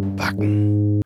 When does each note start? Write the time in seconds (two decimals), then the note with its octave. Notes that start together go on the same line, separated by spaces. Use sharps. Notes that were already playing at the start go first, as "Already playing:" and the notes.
Already playing: G2
0.38 G#2